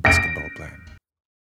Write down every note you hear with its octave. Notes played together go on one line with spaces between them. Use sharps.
A#6 D7